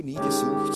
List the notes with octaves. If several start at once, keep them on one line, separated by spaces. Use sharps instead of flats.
D#3 G#3 C#4 G4
G4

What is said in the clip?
nie gesucht,